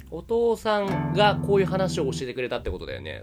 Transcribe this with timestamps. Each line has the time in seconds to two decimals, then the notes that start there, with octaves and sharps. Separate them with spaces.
0.88 E2 D3